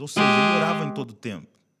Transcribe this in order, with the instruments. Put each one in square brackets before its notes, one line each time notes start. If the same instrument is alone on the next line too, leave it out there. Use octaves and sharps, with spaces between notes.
[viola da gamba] G#3 G4